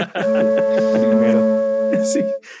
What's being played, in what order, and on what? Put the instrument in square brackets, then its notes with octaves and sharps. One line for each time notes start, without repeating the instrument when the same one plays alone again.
[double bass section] A3 [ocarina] C#5